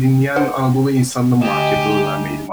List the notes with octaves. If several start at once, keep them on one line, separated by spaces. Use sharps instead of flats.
C5 F#5
D2 G4 D#5 G#5 E7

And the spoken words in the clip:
dinleyen Anadolu insanının mı AKP'ye oy verme eğilimi